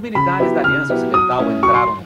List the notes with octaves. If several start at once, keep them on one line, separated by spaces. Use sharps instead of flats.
C#3 B5
F#3 B3 E4 G4
C#3 F6
F#3 B3 E4 G4
F#3 D#6
A3 C#4 E4
F#3 C#6
C6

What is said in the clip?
militares da Aliança Ocidental entraram no